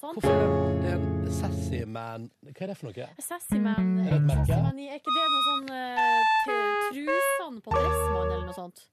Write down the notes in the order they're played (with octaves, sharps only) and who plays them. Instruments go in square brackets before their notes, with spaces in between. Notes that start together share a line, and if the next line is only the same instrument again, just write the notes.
[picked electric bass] F2 A2 C#3 [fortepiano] G#4 C#5
[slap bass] G#3
F#3
D3
C#2
D#1
[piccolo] D#6
[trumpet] A5
G#4
C#5
[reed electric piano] D#2 D6 [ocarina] A#4 [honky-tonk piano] C#5 A5